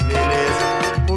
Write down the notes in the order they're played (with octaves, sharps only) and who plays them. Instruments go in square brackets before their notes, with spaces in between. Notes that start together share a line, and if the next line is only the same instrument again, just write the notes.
[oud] F4 [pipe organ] F#4 A#4 C#5